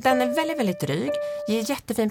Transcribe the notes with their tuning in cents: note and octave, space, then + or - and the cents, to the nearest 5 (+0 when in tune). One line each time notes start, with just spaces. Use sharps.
D5 +10
D5 +0